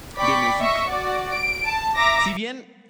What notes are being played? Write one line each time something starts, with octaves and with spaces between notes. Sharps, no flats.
D5 G5 B5 C#6 B6
D#5 E5 C#6
F#4 D5
D7
A5
E5 A#5 D6 A#6